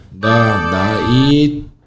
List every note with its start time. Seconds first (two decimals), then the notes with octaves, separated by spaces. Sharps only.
0.23 A4 D5 D6 D#6 G6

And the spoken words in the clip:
Да, да, и,